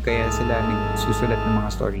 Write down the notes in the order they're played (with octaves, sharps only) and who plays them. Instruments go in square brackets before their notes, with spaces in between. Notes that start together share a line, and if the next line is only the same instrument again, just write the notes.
[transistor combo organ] G#2 A3 E4 D#5 A5 F6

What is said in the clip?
kaya sila nagsusulat ng mga story